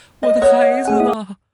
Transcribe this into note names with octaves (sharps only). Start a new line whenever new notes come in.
D#5
C#5 D#5 F#5
A3 G#4 F#5
E4 D#6